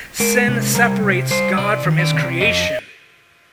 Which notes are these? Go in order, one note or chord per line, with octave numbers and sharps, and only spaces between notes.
G#3 A#4
C3
G3 A#4
C3
G3 C5
C3 D5
D#3
D5
C3
F2 D#5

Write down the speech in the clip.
Sin separates God from his creation.